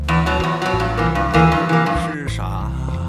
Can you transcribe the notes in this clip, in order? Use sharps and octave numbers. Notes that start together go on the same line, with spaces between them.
E2
B2 F#3
E2
B2 F#3
G2
E3 A#3
G2
E3 A#3
G2
E3 A#3
G2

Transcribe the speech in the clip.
不是沙